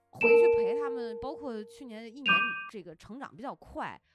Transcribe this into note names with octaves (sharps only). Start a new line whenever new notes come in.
A#4 A5 D7 E7
D6 G6 D#7 F7